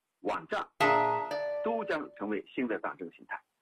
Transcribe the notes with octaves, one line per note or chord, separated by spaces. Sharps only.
A#2 D4 G#4 E5 A5 A#5
D5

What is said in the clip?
网站都将成为新的战争形态，